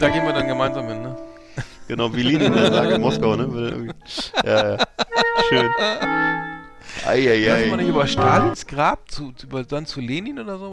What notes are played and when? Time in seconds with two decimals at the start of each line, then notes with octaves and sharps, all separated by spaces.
0.02 D4 E4
2.46 D#2 A3 B3 A4 C#5 E5
5.12 A#4 A#5
6.00 E3 C#4 D#4 A4
7.41 E3 A3 A#3
7.79 C#4
8.17 A2 G3 B3 F4 C#5